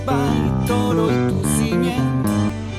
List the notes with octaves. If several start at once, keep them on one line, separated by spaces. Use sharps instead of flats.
C#3
D2
C2
G#2
E3
B2
F#1
D2
F3
C3
G#2